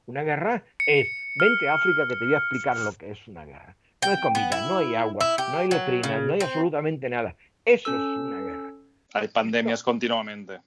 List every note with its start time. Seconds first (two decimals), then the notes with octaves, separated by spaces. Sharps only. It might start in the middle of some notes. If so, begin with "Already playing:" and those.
0.80 C#7
1.40 F6
4.02 G5
4.35 B3
4.52 E4
5.21 E4
5.38 G4
5.71 F#3
6.03 C#3
6.40 C4
7.85 C#4 A4 E6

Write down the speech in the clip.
Una guerra es, vente a África que te voy a explicar lo que es una guerra. no hay comida, no hay agua, no hay letrinas, no hay absolutamente nada. Eso es una guerra. Hay pandemias continuamente.